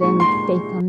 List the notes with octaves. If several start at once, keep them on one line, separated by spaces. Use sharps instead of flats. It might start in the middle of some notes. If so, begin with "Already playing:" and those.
Already playing: A#2 G#3 D#4 G#4 C#6
C6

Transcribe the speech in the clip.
and faith on